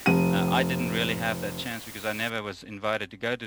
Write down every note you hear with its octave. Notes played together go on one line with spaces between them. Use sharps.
F1 D#7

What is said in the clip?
Uh, I didn't really have that chance because I never was invited to go to